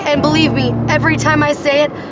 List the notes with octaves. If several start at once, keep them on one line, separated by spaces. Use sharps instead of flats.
D2 A#2